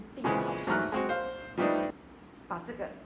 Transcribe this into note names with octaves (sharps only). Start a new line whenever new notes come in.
A#2 C#3 E3 G#3 B3 C4
G#2 F#3 A3 A#5 F6 F#6
G#3 C4 F#4
C5 F5
F3 G3 A3 B3 D4 D#4